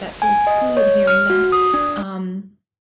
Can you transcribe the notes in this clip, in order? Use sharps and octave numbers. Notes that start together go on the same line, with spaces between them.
G#5
D#5
C#5
F6
F#4
D#6
D4